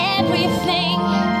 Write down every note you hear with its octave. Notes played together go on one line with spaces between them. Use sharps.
A2 E3 C#5
B4
C#5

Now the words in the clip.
everything.